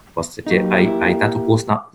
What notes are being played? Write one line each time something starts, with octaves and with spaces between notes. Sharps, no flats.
F#3 A#3 D#4 G4
E4